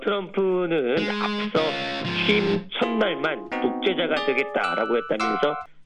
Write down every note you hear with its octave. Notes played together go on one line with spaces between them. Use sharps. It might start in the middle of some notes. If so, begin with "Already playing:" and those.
G#3
C#4 F4
G#2 F3
E4 F4 G#4
B3 C4 D#4 F#4
G#4 D5
D6 E6 F#6
F5 F#5 C6 D6 E6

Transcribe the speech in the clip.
트럼프는 앞서 취임 첫날만 독재자가 되겠다라고 했다면서